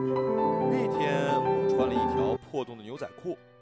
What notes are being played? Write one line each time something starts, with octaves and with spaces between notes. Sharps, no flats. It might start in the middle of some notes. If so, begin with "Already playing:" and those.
Already playing: C3 B5
C4
B5
A3
A5
E3
C3 G5
E3
E3 A5
C4
C3 A5
G3 G5
G3
E2 G5
E2 A5
C3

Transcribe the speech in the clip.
那天我穿了一条破洞的牛仔裤，